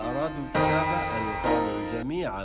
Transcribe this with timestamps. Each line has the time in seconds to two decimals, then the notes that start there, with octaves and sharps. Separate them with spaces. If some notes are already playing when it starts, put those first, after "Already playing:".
Already playing: F3 D#4 C5
0.54 F2 D#3 C4 D#4 A#4
1.44 F3 C4 D#4 A#4